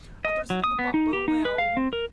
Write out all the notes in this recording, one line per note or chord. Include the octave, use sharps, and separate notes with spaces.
D#5
F#3
D#6
B3
D#4
G4
D#4
B4
F5
C4
A#4